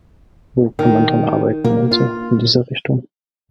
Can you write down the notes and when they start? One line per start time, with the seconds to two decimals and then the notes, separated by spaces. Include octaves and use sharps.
0.79 D#3
1.65 A#3
1.92 F4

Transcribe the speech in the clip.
wo kann man dran arbeiten und so in diese Richtung.